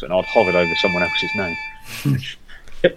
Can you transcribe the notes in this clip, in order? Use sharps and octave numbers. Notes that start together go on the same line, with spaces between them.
A5 D7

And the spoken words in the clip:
and I'd hovered over someone else's name. yep,